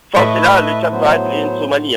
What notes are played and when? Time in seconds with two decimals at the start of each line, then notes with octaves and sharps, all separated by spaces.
0.16 A2 A3 B4 D#5 E5 B5
0.91 F#3 B3 C5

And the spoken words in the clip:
Sans cela, le Tchad va être une Somalie.